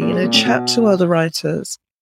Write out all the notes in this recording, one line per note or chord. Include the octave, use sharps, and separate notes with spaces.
A#2
G#3
A#2
A2
B2